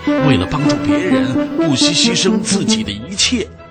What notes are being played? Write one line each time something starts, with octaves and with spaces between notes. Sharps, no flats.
D4
C4
D4
D4
C4
D4
E4
D4
A#3
A3
G3
A3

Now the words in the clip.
为了帮助别人，不惜牺牲自己的一切。